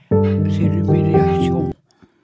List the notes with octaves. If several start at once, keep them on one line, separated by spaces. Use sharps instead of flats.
G2 A4
D#3
G2
D#3 G4
F2 G4
C3 F3